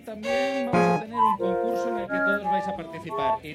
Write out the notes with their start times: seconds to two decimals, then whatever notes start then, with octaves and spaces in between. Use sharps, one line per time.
0.23 G4 C#5
0.73 F3 F4 G#4 G#5
1.14 A5 B5 C6
1.39 F4 A#4 C5
2.09 C#4 D#5 F6 G#6
2.42 D5 G#5
2.76 E4
3.10 G#4 E5 A5 C#6